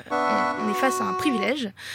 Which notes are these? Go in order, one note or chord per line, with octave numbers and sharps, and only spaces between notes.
B3 D4 B4 E5 C#6
F#4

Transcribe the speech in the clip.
on, est face à un privilège.